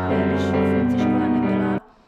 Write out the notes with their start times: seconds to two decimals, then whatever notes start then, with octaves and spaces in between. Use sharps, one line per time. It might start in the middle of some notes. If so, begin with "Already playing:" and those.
Already playing: F#2
0.08 D3 G3 C4
0.31 F#2
0.53 D3 G3 C4
0.76 B2
0.99 G3 B3 D#4
1.21 B2
1.43 G3 B3 D#4